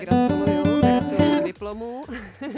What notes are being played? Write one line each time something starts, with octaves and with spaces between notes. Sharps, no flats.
B3
D4
D4
D4
B3
D4
D4